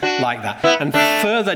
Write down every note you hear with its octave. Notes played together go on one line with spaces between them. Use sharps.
D4 F#4
B3 E4
A3 D4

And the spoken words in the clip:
like that. And further